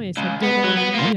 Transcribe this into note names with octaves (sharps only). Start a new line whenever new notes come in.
C#2
B3
F#3
B3
A#3 F4